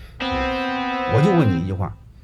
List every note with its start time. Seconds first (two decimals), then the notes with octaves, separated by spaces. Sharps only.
0.22 B3 C4